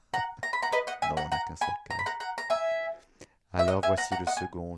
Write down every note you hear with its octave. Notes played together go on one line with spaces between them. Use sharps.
F#5 A#5
A#5
B5
F#5 A#5
B4 D#5
D#5 F#5
E5 G#5
F#5 A#5
F#5 A#5
G#5 B5
A#5
B5
F#5 A#5
F#5 A#5
A#5
E5 G#5
E5
D#5 F#5
E5 G#5
F#5 A#5
F#5 A#5
D#5 F#5
G#5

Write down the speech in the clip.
non, on n'a qu'un seul cœur. Alors voici le second,